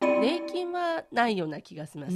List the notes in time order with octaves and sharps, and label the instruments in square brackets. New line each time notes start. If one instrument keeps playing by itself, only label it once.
[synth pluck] C4 E4 D5 C6 C#7 D#7